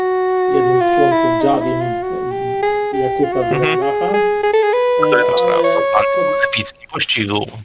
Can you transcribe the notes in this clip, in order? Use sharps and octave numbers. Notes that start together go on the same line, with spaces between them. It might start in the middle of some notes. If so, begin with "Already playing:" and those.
Already playing: F#4
F4
E4
D#4
E4
F4
F#4
G4
G#4
G4
F4
F#4
F4
F#4
G#4
G#4
G#4
A4
G#4
B4
C#5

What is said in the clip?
jednym z członków Javim Jakusa Belacha. Który to Ale pod, epicki pościgu,